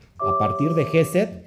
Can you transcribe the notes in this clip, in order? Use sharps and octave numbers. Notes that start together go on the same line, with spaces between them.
G4 C#5 E5 D6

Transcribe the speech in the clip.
a partir de Gesed